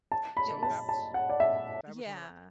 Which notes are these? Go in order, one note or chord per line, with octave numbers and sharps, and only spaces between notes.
A5
B5
A5
A5
F#5
D5
E5